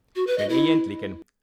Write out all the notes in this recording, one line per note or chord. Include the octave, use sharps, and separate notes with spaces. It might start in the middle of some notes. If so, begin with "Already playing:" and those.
F#4
B4
D#5
E4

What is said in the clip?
men egentligen